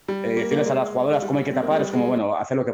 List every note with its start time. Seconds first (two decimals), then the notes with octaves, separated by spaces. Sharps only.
0.08 G3
0.37 A#3
0.51 A#3
0.65 G#3
1.11 G#3
1.22 G3
1.53 C4
1.62 A#3
1.70 G#3
1.79 G3
1.93 G#3